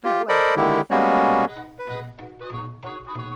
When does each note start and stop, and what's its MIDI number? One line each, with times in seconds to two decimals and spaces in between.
0.04 0.22 65
0.04 0.22 67
0.29 0.55 69
0.29 0.55 70
0.29 0.55 72
0.29 0.55 74
0.29 0.55 75
0.29 0.55 83
0.56 0.81 50
0.56 0.81 51
0.56 0.81 56
0.56 0.81 64
0.56 0.81 67
0.91 1.45 55
0.91 1.45 56
0.91 1.45 58
0.91 1.45 59
0.91 1.45 61
0.91 1.45 66
1.79 2.00 71